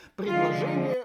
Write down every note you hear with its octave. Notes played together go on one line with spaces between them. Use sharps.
D3 F3 G#3 F4